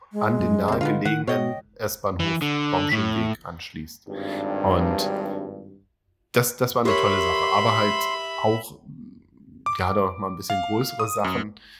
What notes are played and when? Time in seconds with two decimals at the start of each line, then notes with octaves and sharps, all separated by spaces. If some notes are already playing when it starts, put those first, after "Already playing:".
0.13 G#3
0.39 F#2
0.68 F1 C3 C4 D4
0.81 D3 B3 D#4 F4
1.05 D#3 F#5
1.27 B2 C#5 D#5 G5
2.20 E3
2.42 D3
2.93 A2
4.07 G#1 G2
6.85 G4 A#4 B4 C#5 E5 B5 C6
9.66 D6
10.50 F5
11.00 D#6
11.24 F#2